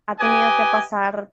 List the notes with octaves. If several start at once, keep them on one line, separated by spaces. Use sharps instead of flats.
G4 B4 D#5 G#5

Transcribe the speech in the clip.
ha tenido que pasar,